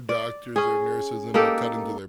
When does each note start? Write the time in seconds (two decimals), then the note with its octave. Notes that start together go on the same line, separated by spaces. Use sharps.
0.09 D5
0.56 C#4 G#4
1.34 A#3 D#4 G4 A4